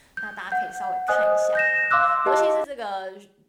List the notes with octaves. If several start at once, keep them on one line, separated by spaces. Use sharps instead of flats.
G6
F#5 G6
C5 D#5 G#5 D#6 F#6
G6 A#6 E7
F5 C6 D6 E6 F#6
G4 D#5 A5